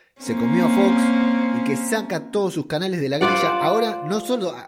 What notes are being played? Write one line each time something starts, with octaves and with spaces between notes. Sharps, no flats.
A#3 C4 C#4
F4 C5 D5 F#5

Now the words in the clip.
se comió a Fox y que saca todos sus canales de la grilla. Ahora, no solo.